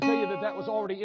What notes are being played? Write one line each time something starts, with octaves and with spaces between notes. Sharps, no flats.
C#4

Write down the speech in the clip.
tell you that that was already